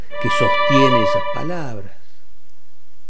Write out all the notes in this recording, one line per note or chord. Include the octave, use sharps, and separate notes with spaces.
D5 B5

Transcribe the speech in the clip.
que sostiene esas palabras.